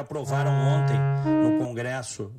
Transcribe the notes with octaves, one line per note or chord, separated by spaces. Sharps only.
C#3
D#4